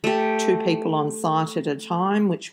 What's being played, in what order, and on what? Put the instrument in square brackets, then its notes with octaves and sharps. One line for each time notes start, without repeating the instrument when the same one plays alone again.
[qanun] A3 G4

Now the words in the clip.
two people on site at a time, which